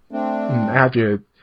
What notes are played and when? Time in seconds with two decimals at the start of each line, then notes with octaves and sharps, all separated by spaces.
0.12 A3 C4 D4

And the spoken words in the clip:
嗯，那他觉得